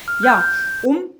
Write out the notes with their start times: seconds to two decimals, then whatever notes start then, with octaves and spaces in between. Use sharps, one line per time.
0.08 F6
0.23 G6
0.41 G6